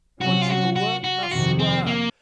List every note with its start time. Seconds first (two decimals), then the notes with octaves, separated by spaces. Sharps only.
0.21 C3 F#3 C#4 F#4
0.42 F4
0.49 F#4
0.76 F#4
1.04 F#4
1.23 F4
1.31 F2 C3 D#3 F#4
1.59 C4
1.87 A#3